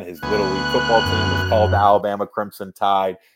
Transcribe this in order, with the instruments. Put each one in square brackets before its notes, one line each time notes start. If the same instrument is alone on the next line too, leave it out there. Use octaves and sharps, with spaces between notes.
[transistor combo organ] D2 B3 G#5 [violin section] F#6
[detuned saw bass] F#2